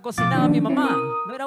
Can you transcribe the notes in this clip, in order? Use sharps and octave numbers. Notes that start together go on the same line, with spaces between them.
B2 F3 F5 D6 A6
D#3 F3 F#3 A#3 C#4 D4
C4 C#4 E4
A#4 D#6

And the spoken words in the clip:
cocinaba mi mamá. No era